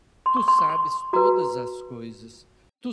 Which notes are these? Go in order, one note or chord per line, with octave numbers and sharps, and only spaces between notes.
C6
C#6
C6
C#6
C6
F#4 B4 A#5